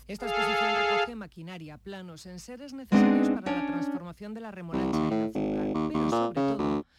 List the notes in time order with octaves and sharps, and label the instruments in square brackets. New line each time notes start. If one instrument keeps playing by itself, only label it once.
[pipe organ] G#4 A4 F5
[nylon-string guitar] G#3 B3 C4 D4 D#4 G#4
C#4 D4 C#5
[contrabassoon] C2
D#2
A2
G#1
D#2
D#2
A#2
C#3
D2